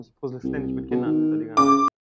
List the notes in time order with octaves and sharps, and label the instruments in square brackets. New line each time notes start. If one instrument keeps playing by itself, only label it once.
[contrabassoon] C2
B2
D#3
[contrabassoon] C#3 [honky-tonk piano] D6